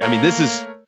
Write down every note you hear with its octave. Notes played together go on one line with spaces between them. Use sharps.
A3 A#3 A#4 C#5